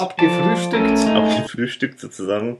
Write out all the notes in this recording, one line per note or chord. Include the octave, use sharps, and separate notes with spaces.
F3 A4 D5 A5
A3 C#4 A4 A#4
G#3 D#4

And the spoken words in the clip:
Abgefrühstückt. abgefrühstückt sozusagen.